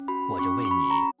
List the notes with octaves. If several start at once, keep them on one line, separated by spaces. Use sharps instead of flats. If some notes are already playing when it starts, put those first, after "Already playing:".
Already playing: C#4
F#4 B5
C#4 C#6
C#6
F#4 B5
A#5